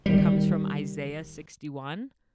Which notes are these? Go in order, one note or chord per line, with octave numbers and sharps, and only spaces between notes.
D#3 G3